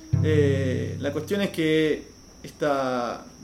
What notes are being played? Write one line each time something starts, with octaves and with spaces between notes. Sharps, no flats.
G2 C3 E3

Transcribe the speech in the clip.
Eh, la cuestión es que esta